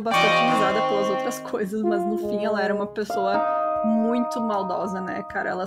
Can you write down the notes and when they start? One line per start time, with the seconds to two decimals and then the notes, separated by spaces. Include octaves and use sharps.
0.11 E2 C#3 F#4 D5 D#5 G5 C#6
0.47 D#3 C4 C5
1.83 F4
2.22 G#3
3.10 F5
3.34 D#4